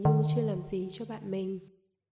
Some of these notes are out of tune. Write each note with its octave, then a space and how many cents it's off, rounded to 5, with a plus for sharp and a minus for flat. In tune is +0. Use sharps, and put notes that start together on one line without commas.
D#3 -45